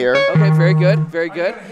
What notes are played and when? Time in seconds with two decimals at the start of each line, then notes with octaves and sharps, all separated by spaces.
0.15 C#5
0.35 D#3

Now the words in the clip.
here. Okay, very good, very good.